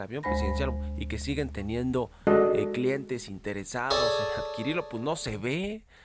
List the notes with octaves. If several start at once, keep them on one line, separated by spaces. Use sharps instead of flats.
D2 G#3 C5 G#5 B5 A#6
G#3 D4 F#4 A4 D#5
G#4 A4 C#5 D5 G#5 A5